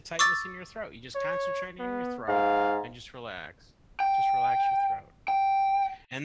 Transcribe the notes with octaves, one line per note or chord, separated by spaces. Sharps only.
C#6 D6 E6 A6
C#5
B3
G#2 F5
G5
G5